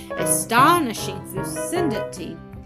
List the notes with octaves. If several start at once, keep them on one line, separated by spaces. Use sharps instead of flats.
C#5
D#3 F#3 B4 D#5
G#1 F5 G#5
F#2 C#3 G#3
G#1 A#4 C#5
B4 D#5
F#2 C#3 G#3 C#5 F5
B4 D#5